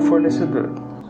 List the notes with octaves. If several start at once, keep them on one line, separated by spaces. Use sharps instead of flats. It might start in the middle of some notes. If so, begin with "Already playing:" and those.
Already playing: A2 E3 D4 E4
B2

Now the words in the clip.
fornecedor.